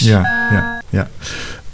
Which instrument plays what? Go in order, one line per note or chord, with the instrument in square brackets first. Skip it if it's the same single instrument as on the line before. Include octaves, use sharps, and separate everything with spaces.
[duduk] A#3 [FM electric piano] F#5 [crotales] G#6